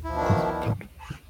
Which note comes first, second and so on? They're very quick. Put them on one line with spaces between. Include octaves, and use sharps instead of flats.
E4 F3 B2 D4 D#3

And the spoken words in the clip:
pronto,